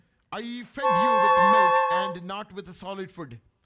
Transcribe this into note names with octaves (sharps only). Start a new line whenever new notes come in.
C5 A5 C#6